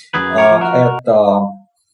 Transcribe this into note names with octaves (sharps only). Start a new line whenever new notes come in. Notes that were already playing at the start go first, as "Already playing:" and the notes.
F#2 G#4 B4
A#4 C#5
F3
F#4 A#4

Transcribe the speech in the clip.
это